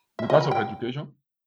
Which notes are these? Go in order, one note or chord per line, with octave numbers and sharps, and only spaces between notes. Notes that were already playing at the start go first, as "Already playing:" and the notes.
E5
D#5
B5
G5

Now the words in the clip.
in terms of education,